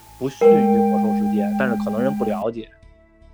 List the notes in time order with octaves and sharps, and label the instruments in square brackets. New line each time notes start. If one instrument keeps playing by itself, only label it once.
[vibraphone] G#3 [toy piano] A#4 [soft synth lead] G5